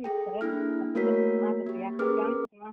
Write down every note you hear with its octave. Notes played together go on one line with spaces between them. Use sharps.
G#4 A4 G5
A#3 D4 E4 F6
A3 A#3 F#4 A#4 C#5 B6
A#3 G4
C#4 G#4 A#4 B4 D6 F6